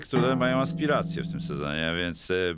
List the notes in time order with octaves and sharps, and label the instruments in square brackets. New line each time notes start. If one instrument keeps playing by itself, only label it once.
[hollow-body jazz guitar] F#2 E3 B3 C4 A#4 F#5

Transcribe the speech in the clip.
które mają aspiracje w tym sezonie, a więc